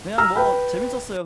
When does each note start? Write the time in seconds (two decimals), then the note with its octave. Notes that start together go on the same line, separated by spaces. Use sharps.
0.18 A#5 E6 F6
0.36 B4 G5 B5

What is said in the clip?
그냥 뭐 재밌었어요.